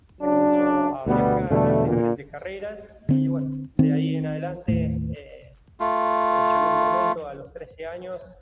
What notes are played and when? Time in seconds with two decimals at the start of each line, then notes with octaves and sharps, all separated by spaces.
0.21 C#3 F#3 D4
1.06 D2 B2 G3 A3 B3
1.51 E2 B2 D3 G3 A3
1.86 A#2
3.09 D3 C4
3.79 D#3 C4
4.68 D#2 A2
5.80 A3 F4